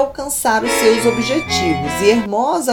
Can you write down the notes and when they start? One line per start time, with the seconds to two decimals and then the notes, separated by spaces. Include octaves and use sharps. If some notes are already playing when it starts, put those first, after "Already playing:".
0.63 C#4 E4 F4 A4 A#4 C#5
0.99 B2 D6
1.45 F2 G#4 F#5 C#6
1.82 B3 E4 C5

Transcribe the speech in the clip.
alcançar os seus objetivos e Hermosa